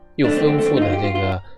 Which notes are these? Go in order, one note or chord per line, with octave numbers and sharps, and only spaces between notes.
F2 D3 A3 D4
C4
C4
A3
C4
D4
D#4
F4
G4
F4
F4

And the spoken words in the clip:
又丰富的这个